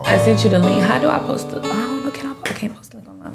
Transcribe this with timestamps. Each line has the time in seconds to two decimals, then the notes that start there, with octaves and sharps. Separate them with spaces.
0.04 A1 A#2 C#5 D5 G#5 C6
0.62 D3 G#3 B3 D4
1.63 C#4 A4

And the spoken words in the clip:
Um, I sent you the link. How do I post the? I don't know. Can I? I can't post the link online.